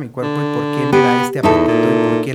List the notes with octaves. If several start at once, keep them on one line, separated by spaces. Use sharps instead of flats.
D3
B3 G4
E2 D#4 E4 A4
A#2